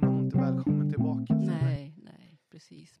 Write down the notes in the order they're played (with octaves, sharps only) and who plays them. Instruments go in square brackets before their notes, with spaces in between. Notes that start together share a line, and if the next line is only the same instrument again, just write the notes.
[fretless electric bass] C3 G3 C4
C3 F#3 C4
D3 G3 D4
A#2 A3 C4
D#3 A3 C4
C3